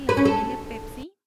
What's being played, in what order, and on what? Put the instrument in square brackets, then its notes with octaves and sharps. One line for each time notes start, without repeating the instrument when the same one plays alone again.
[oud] B4
C#4
A4